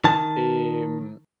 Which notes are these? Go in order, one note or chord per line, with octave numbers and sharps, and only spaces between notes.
D#3 A5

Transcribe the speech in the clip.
Eh,